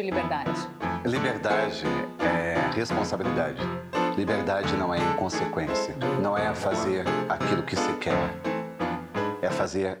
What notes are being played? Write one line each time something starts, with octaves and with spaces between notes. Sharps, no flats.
F2 E3 B3 E4
D3 F3 B3 E4
F2 E3 A3
D3 A3 D4
E3 A3 C4 E4 G#4
F3 G#3 B3
F2 E3 B3 D4 F4
C3 E3 B3 D4 F4
F2 D3 G#3 B3 F4
B2 G#3 B3 F4
F2 C3 F3
F3 B3 D4 A4 C5
G#3 B3 F4
E2 D3 A3
D3 G#3 D4 A4
E3 A3 D4 G#4
G#3 C4 E4 A4 C5
C3 F3 B3 D4 F4
E2 B2 A3 C4
A2 F3 A3 E4
C3 F3 A3 D4 G#4
C3 E3 G#3
G#3 B3 D4 F4 A4
F2 D3 A3 C4
E3 A3 C4
F2 E3 B3 D4 F4
G#2 G#3 D4 G#4 B4
D3 A3 C4 E4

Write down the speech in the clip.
liberdade? Liberdade é responsabilidade. Liberdade não é inconsequência. Boa. Não é fazer Boa. aquilo que se quer. É fazer